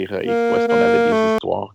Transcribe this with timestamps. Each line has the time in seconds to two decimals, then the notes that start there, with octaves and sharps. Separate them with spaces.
0.23 A#3
0.68 A#3
1.12 A3